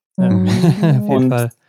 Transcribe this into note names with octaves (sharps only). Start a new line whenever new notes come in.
F#3
G#3